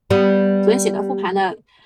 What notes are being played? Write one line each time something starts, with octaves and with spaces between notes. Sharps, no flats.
G3 B3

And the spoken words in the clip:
昨天写的复盘的